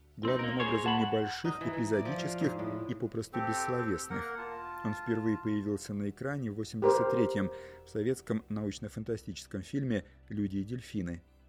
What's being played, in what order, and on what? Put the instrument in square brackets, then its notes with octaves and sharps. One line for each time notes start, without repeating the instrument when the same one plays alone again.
[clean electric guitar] C4 D#4
A#3 A#4
G#4 C5 C#5
[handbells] F#5 [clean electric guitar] A5 B5
[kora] D#4
E3
E3
D5
F3
F5
G#2
A2
[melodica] C4 G4 A4
A#3 A#4 F#5
F4 A5
[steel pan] G4 A#4 C5